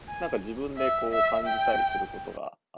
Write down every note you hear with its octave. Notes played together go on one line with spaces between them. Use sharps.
G#5
E5
E5
G5